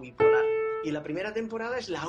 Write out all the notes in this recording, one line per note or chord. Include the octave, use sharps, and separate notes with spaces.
A4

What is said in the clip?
bipolar. Y la primera temporada es la